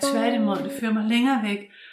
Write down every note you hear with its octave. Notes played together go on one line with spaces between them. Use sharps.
C#4